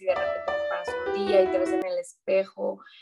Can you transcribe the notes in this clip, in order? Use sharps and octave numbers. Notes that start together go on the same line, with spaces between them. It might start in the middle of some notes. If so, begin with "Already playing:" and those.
E5
D5
E5
D5
B4
G4
F#4
E4
E4
F#4